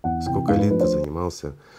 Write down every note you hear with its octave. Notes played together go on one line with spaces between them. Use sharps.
E2 F#5
C3 E3 G5
G#2 F5
B4
F3 A3 D4 B4
C5